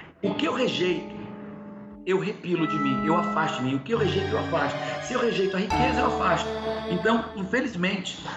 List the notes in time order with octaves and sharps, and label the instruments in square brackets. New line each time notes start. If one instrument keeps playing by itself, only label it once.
[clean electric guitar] G#3 D4 G#4 A4 D#5
[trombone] G#3 [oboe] E5
[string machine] F#2 D3 G5 G#6 A#6
D5 D#5 F#5 C6
G#6
[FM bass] D#2 [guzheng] D3 D4 A4 [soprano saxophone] A3 [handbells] D#4 F#5 A5